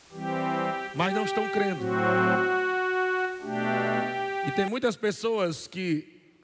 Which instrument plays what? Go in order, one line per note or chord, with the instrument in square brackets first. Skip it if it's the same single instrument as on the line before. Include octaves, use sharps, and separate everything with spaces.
[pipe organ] E3 G3 C4 G4
G4
A2 F#3 C4 F#4
B2 A3 D4 G4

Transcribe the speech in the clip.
mas não estão crendo. E tem muitas pessoas que